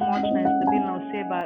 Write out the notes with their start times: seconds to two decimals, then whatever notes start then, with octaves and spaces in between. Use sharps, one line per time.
0.01 G#3 F#5
0.16 C#4
0.23 D#5
0.31 C#4
0.45 C#4 F#5
0.60 C#4
0.67 G#5
0.75 C#4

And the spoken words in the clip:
močna in stabilna oseba